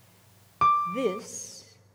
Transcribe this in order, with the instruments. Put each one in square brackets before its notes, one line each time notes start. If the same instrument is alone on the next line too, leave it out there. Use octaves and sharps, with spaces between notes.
[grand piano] D6